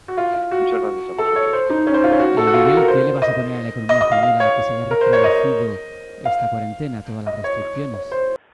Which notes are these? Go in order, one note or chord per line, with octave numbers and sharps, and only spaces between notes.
F#4
F4
F4
F#4
A4
C#5
C5
D#4
C#4
C5
F4
C#4
F#4
A4
F#4
F4
F#4
A#4
C5
D#5
D#5
D#5
F5
F5
C#5
A#4
C5
C#5
D#5
F5
D#5
C#5
C#5
C5